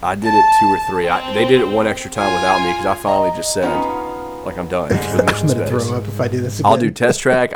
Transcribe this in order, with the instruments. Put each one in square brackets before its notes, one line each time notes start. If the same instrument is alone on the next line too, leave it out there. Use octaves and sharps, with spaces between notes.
[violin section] A5
C4
[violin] F4 G#5
[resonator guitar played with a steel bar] D#5 A#5
B3 C#4 D#4 F4
[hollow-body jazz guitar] G#2 G3 G#3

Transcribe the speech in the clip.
I did it two or three. I, they did it one extra time without me because I finally just said, like, I'm done with I'm Mission gonna Space. throw up if I do this again. I'll do test track.